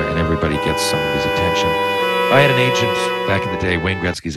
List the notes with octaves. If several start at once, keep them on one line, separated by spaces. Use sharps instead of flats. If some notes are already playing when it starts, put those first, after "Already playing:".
Already playing: B2 G#3 C5
G#2 E3 G3 B4
A#2 F#3
G2 E3 G3 A4